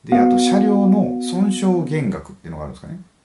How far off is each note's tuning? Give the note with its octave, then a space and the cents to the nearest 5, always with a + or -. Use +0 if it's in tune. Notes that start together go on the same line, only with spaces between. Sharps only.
B3 +0 F#4 +0 F5 +35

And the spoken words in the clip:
で、あと車両の損傷減額っていうのがあるんですかね。